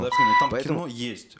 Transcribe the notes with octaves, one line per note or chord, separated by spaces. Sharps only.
B5